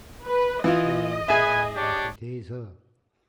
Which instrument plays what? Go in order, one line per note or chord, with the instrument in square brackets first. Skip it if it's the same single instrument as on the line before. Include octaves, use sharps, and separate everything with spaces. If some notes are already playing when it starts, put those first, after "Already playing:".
[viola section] B4
[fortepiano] E3 E4 F4 [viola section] D#5
[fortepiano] G#4 E5 [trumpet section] B4 G#5
[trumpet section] D4 G4 C#5